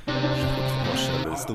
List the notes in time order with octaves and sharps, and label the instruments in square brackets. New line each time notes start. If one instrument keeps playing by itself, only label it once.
[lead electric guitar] C3 [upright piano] D4
[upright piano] C4
D4
[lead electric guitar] A#2
C3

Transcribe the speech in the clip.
reportage eller ja, stå?